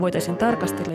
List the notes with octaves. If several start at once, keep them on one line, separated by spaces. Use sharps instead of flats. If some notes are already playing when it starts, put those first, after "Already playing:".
Already playing: C#3 E3 G#3 C#4
G#2
A#2
G#2
D#3
G2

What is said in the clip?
voitaisiin tarkastella